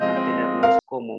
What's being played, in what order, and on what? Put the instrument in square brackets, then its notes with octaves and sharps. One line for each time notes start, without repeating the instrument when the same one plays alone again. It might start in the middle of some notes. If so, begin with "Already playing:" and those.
Already playing: [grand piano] F3 G#3 C4 [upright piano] D#5 F5
[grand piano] C4
[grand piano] A#4 [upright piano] F5